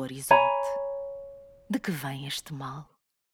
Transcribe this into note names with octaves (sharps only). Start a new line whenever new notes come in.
C#5 G#5 A#5 B5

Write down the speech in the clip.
horizonte. De que vem este mal?